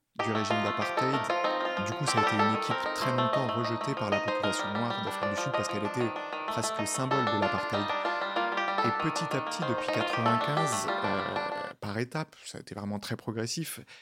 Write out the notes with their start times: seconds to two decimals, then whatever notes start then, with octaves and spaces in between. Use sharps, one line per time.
0.19 D#4 G4
0.35 A3
0.50 D#4 F4
0.66 A3
0.82 F3 G4
0.97 D#4 A4
1.13 A3 A#4
1.30 F3 F4
1.44 C4 D#4
1.61 F3 F4
1.77 F3
1.92 F3
2.08 C4 G4
2.17 A4
2.23 G3 G4
2.39 G3 A4
2.54 D#3
2.70 C4 A#4
2.86 D#4
3.02 A3 C5
3.18 A3
3.33 D#4 D#5
3.49 A3
3.64 D#4
3.81 A3
3.97 F3
4.12 D#4 D#5
4.28 D#4 C5
4.43 D#4 A#4
4.59 G3
4.75 G3
4.90 G3
5.07 D4
5.22 F3 D5
5.38 F3
5.54 F3 D#5
5.69 F3
5.85 D4
6.01 D#3
6.16 D4
6.33 D#3
6.48 A3
6.63 A3
6.79 D#4
6.94 A3
7.11 G3 A4
7.27 D4
7.42 D4 F4
7.58 D4
7.73 G3 D#4
7.89 D4
8.05 D4 F4
8.21 G3
8.36 A#3 F4
8.52 G3
8.57 G4
8.68 G3
8.78 A4
8.84 D4
9.00 D#3
9.16 D4
9.31 D#3
9.47 A#3
9.62 D#3 C5
9.78 D#4
9.88 D#4
9.94 D#3
10.00 F4
10.10 D#3 G4
10.26 A3 A4
10.41 D4
10.57 D4 G4
10.72 A3
10.88 G3 F4
11.04 D4
11.19 G3
11.36 D4
11.52 D4